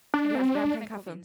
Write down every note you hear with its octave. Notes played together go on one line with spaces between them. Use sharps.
D4
C4
D4